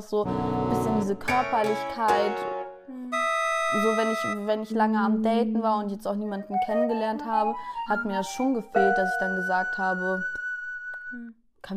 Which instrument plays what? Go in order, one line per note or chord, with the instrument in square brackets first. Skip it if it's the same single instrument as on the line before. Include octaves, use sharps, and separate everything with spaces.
[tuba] B1 [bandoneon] F#2 D3 F#3
[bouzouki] A3 C#4 A#4 [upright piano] G#6 C#7 D7
[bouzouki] C#4 E4
[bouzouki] F#3 C#4 F4 [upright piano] F#4 A#4
[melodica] E5 D#6
[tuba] A3
[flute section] D#5
F#5
D#5
A5
D4
G#5
B5
A#5
F6
A#5
G5
[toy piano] A#4 F5 F#5 [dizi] F#6